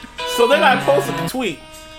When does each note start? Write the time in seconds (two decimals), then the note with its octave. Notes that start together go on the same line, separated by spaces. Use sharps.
0.20 B4
0.52 G3
0.71 C#3
1.08 E3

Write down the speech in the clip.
So then I posted the tweet,